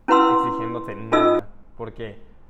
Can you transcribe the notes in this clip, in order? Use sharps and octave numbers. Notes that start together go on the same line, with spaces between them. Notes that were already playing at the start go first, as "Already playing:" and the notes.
C#4 E4 B4 F#5 C6 E6
C#4 D#4 F4 A4 D#5 E6